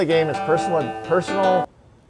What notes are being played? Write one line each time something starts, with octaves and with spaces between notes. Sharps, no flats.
A2
G3
A2
A2
A2
A2 D4
B3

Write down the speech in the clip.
the game is personal personal